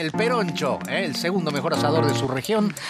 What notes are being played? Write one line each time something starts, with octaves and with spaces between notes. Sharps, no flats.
F3 C#4
F#3
A#3
F#3
A#2 C#4
A#2